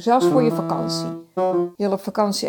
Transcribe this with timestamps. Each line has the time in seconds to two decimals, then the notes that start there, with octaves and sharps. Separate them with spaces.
0.20 F3
0.30 D3
0.35 D#3
0.50 E3
1.37 F#3
1.52 F3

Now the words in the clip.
Zelfs voor je vakantie. Je wil op vakantie.